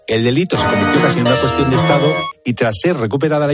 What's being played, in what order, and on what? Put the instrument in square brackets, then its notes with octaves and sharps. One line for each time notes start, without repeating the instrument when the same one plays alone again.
[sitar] F#2 D3 [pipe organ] A#3 D#5 F#5
[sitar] E3
[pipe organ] E2 E6 [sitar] A#3 A#4 D5
[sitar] F2 D#3 [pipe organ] C#6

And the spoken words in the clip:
El delito se convirtió casi en una cuestión de Estado y tras ser recuperada la